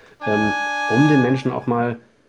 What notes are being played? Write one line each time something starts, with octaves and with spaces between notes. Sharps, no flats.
D4 G#5